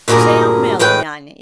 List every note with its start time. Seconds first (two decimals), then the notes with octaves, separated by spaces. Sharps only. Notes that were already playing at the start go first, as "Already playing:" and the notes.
0.08 D2 G2 A#2 D3 G#4 A#4
0.79 F#2 A2 G#3 B4 G5